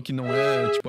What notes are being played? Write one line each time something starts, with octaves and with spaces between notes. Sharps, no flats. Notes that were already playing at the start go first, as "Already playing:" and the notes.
G#4 E5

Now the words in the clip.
que não é. Tipo,